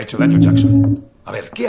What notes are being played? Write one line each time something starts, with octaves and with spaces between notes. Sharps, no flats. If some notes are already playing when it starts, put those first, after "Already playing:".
E3 C#4
A2
C#4
A2
C#4
A2